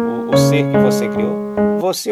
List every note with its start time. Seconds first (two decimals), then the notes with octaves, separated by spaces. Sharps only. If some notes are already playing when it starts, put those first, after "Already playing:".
Already playing: A#3
0.32 C#3 C#5
0.74 G#3
1.16 G#3
1.57 G#3